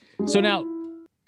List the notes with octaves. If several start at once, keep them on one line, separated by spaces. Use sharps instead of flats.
G#3
D4
F4
E4